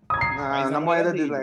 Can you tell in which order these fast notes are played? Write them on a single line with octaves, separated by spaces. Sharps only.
D#6 G#6 A#5 C7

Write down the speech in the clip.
Na, na moeda dele deles.